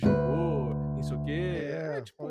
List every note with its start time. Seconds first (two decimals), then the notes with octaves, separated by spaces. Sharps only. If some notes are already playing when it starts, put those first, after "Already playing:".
0.02 D2 B4